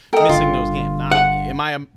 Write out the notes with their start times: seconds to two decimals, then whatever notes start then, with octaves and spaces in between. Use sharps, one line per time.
0.13 A4 A#4 D#5 G5
0.29 G1 D3 F4
1.11 F#5